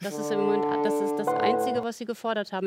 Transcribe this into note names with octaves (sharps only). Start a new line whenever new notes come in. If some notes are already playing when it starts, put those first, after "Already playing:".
D3
A2 B4 F#5 C6